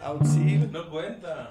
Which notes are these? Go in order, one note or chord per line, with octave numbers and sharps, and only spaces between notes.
D3 D#3 A#3